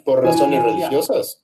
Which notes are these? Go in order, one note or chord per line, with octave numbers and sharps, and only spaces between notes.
E3 G#5